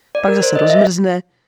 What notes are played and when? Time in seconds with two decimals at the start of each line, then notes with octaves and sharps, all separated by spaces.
0.15 D5
0.28 A#4
0.43 C5
0.55 D#5
0.70 E5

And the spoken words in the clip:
pak zase rozmrzne.